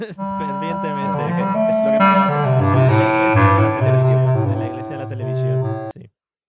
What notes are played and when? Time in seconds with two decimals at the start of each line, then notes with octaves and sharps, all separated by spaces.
0.18 G3
1.14 D3
1.27 F3
1.41 G3
1.55 A3
1.99 G3
2.15 G3
2.29 D3
2.45 C3
2.60 G2
2.75 C3
2.90 A2
3.35 G2
3.58 A2
3.81 C3
4.04 C3
4.26 C3
4.35 A2
4.45 G2
4.55 A2
5.17 C3
5.62 A2